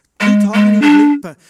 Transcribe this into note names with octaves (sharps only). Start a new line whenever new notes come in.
G#3
G#3
D4